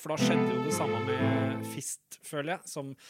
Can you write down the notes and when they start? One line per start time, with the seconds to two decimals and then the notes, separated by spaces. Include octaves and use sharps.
0.18 C3 F3 G#3 B3 A4
0.69 G#2 F3 G#3
1.19 A2 E3 A3 C4